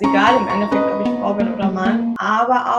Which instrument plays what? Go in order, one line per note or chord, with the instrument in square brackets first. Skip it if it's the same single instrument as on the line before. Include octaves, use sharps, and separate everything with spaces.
[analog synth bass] C#4 [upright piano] A#5 C#6
[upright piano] A#5 C#6
A#5 C#6
[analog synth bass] C#4 [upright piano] B4 D#5
[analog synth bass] B3
A#3
G#3
A#3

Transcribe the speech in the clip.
egal im Endeffekt, ob ich Frau bin oder Mann, aber